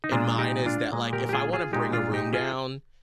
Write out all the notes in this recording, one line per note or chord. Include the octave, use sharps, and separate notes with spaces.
D#4
A#2 G#3 D4 F4
D#4 G4
D4 F4
A#2 G#3
G4 A#4
G4
F4 G#4
F4 G#4
A#2 G#3 D#4 G4
D4 F4
D#4 G4
F4 G#4